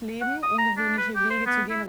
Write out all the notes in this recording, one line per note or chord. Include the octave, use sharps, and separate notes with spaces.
F#5
D#6
A#5
D4
B4
G4
C5
B3
E4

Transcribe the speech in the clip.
Leben, ungewöhnliche Wege zu gehen und